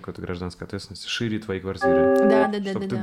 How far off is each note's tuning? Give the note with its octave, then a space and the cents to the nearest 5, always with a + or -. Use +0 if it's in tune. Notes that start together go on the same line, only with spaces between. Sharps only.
C4 +0 G4 +0 C#5 +0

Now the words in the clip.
какой-то гражданской ответственности шире твоей квартиры. Да, да, да. Чтобы да, ты да.